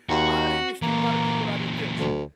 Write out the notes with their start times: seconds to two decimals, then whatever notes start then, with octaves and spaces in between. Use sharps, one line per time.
0.09 D#2 F#4
0.82 A#2 E3 A#3
2.00 D2